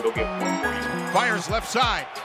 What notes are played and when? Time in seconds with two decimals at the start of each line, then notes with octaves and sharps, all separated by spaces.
0.17 F#3 D#5
0.41 C#4 E4 A#5
0.63 D2 B3 G#6
0.93 F3
1.13 C6 D6